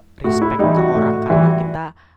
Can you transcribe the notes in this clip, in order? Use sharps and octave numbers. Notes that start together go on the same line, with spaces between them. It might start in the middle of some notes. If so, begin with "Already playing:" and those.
A2 F#4
E4
E3 G3 D#4
F#4
A2
E3 G3